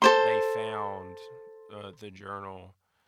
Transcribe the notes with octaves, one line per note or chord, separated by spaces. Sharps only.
A4 C5 C6